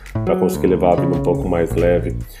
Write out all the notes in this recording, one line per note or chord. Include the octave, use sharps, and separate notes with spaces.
A2
F#3
D2
C#3
D1
A#1